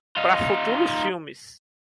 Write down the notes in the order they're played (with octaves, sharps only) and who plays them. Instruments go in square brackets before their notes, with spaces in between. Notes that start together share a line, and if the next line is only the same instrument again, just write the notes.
[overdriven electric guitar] D#4 F4